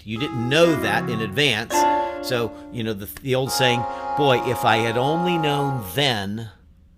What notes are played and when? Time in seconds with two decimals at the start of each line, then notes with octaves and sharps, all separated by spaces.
0.16 E4 G#4
0.62 C4 E4 F#4 D#5 F5 D6
0.82 C#3 F3 C4
0.99 F#4
1.70 D4 F4 C#5 D5 A5
3.46 C4 C#4 F4 G#4 A#4